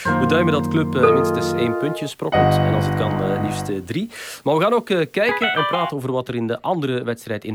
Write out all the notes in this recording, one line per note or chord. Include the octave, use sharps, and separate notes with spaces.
F#2 D#3 A#3 F4 A#4 C5
F4 G#4 A4 D#5
G1 D#5 F#5
G#4 B4
E5 F#5
D5 B5 D6 G6
F#4 F5 G5 G#5 C6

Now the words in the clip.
we duimen dat Club minstens één puntje sprokkelt. En als het kan, liefst drie. Maar we gaan ook kijken en praten over wat er in de andere wedstrijd in